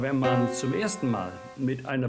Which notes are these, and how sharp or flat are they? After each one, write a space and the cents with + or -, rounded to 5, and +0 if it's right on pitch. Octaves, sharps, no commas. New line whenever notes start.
C4 +0 F#4 +0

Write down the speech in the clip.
wenn man zum ersten Mal mit einer